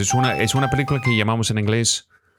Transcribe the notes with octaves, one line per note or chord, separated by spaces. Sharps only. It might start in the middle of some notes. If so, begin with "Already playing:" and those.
G5
E6
G5
D#6
C6